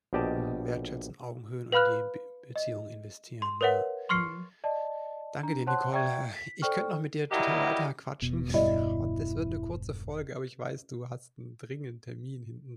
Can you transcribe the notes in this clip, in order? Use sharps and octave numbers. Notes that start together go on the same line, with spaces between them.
A#1 B2 G4 D5 D#5 A5
B4 F5 B5 F6 F#6
D#5
C6
A#4 B4 C#5 E5 F#5
C6 C#6 F6 C7 C#7
D5 D#5 A5
D4 A#5
C5 C#5 F#5 A5 C6 F#6
D5 E5 G5 A#5 C#6 G#6
B6
A4 C5 D5 G5 C#6 F6
F#3 G3 E4 G4 A#4 D#5
E1 B2
G2 E4 D5 D#5